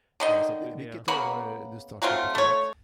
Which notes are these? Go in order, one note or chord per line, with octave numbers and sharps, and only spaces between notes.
D3 D#3 D#5
C#3 A#3 B3 B5
F#3 A3 C4 F4
A3 C#5